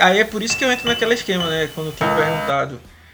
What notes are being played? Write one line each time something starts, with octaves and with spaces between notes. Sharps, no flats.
E7
F#7
F#7
C#2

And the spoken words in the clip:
Aí é por isso que eu entro naquele esquema, né? Quando tinham perguntado